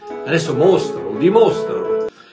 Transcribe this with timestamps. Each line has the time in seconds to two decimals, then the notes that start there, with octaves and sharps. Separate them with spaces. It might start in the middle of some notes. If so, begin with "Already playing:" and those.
Already playing: G#4
0.10 B3 E4
0.27 F#3
0.44 B3 E4
0.55 A4
0.62 B2 G#4
0.79 A3 C#4
0.97 B2
1.14 A3 C#4
1.31 F#3 A4
1.48 A3 E4 B4
1.66 F#3 A4
1.76 B4
1.85 A3 E4 A4